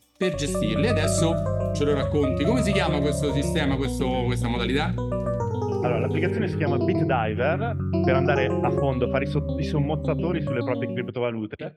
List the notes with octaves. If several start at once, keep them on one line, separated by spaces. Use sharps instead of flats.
D5
G1 C#5
F#3
D5
D#3
G2 D5
G1 D#5
F#3 E5
D#3 D5
G2 D5
G1 C5
F#3 C5
D#3
G2
D2 C#5
D2
D#5
F3
C#3 E5
D2 D#5
D2 D5
F3 C5
C#3
D2
D2 A#4
F3
C#3
A#1
B3
F#3
A#2
A#1
B3
F#3
A#2
A#1
B3 B4
F#3 D5
A#2 D5
G2 A#4
B3 A4
G#4
G3 G4
D#3 F#4
G2
B3
G3
D#3
G2
B3 F4
G3 E4
D#3 E4
F#2
F#2
F#3
C#3
F#2
F#2
F#3 E4
F4
C#3
F4
F#2 F#4
F#2 G#4
F#3 C5
C#3 C#5
D#2 C#5
C4
G3
D3
D#2
C4
G3
D3
D#2
C4
G3
D3
A2 C#5
C#4
A#3
F#3